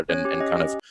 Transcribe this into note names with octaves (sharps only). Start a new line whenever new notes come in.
C#4 C#5
G4
C#4 D#5
G4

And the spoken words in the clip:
it and, and kind of